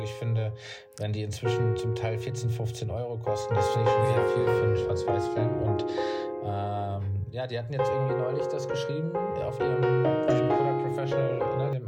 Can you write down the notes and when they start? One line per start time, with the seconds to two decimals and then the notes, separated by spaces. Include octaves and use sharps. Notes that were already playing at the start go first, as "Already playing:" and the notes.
Already playing: G#4 C5
1.45 F#4 A#4
3.26 G#4 C5
3.51 A#4
3.56 G#4 C5
3.86 G#4 C5
4.16 F#4 A#4
4.47 F#4 A#4
5.07 F4 G#4
5.37 D#4 F#4
5.67 F4 G#4
5.97 G#4 C5
7.79 G#4 C5
8.09 F#4 A#4
8.39 G#4 C5
8.70 A#4 C#5
9.15 G#4 C5
9.60 F#4 A#4
9.83 F#4 A#4
10.05 D#4 F#4
10.28 D#4 F#4
10.50 F4 G#4
11.11 A#4 C#5
11.41 G#4 C5